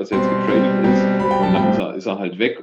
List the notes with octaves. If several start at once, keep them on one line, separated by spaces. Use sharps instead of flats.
B2 G3 C4 C6
B2 G3 C4
B2 G3 C4
B2 G3 C4 B5
G5
A5
A2 G3 C4 G5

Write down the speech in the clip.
dass er jetzt getradet ist und Mhm. dann ist er, ist er halt weg.